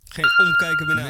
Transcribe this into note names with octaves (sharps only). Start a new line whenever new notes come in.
F6